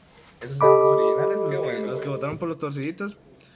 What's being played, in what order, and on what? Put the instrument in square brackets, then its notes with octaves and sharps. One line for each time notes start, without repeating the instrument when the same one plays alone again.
[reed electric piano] G4 A4 D#5 B5 D6